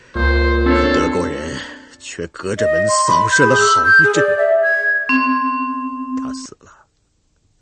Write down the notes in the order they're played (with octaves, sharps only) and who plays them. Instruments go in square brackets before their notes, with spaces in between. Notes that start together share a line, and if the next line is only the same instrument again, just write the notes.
[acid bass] C#2 [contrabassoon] A#2 [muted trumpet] C5
[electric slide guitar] C4 D4 C#5 [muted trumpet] A4
[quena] D#5
C6
B5
G6
G#4
E6
G6
G#4
D5
E5
G#6
[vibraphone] C4